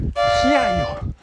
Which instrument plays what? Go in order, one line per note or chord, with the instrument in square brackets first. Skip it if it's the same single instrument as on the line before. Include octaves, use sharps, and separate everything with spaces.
[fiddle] D5 [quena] F5